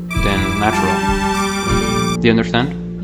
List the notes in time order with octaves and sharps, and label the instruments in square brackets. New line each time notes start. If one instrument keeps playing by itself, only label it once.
[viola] E4 [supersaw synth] D6
[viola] G3 [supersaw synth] A5
[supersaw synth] D6
[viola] G3